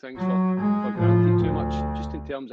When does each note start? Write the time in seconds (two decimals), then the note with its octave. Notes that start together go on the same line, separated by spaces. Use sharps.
0.16 F#3
0.59 G#3
0.97 A2 F3
1.37 D2